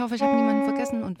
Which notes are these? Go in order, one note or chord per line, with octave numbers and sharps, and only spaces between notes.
C#4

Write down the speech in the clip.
hoffe, ich habe niemanden vergessen und